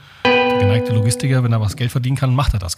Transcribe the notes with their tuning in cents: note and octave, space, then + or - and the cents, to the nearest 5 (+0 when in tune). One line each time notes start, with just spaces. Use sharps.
B3 +0 B4 +0 G5 +0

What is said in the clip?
Der geneigte Logistiker, wenn er was Geld verdienen kann, macht er das.